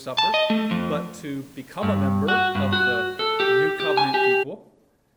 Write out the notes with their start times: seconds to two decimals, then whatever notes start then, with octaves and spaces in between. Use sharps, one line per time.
0.18 A5
0.34 D#5
0.50 A3
0.71 F2
1.83 G2
2.28 F#4
2.55 G2
2.73 F#4
3.19 A4
3.40 G4
3.80 G4
3.97 G#5
4.14 G4